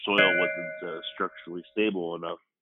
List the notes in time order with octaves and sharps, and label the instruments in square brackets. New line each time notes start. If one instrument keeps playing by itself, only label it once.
[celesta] C#5 D#5 F#6 G#6 C7 D7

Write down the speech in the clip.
soil wasn't uh, structurally stable enough